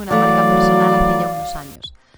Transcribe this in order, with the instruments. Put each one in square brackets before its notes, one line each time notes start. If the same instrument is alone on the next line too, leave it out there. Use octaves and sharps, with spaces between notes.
[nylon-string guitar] E3 A3 [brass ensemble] F#3 [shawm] D5 [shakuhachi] F5